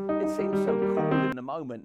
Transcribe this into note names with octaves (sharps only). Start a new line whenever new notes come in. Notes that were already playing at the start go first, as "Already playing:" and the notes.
Already playing: G3
D#4
D#4
G3
G3
A#3
G3
D#3
C4